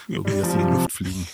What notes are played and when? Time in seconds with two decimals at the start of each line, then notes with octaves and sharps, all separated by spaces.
0.25 G3
0.43 F3
0.61 C3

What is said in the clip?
Irgendwie, dass sie in die Luft fliegen.